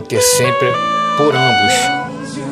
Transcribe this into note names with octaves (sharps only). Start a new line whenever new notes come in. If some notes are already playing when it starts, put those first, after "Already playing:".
B4
C#5
D5
F#5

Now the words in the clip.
ter sempre por ambos,